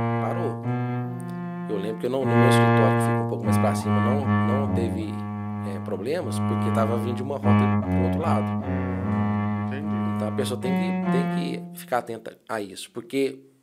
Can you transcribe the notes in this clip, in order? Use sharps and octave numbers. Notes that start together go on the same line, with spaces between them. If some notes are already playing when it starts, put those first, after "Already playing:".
Already playing: A#2
B2
F3
A#2
G#2
G#2
G#2
F#2
G#2
G#2
G#2
F#2
G#2
F#2
G#2
G#2
F#3
F3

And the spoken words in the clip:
parou. Eu lembro que eu não, no meu escritório, que fica um pouco mais para cima, não, não teve é, problemas, porque estava vindo de uma rota para o outro lado. Hum, entendi. Então a pessoa tem que, tem que ficar atenta a isso, porque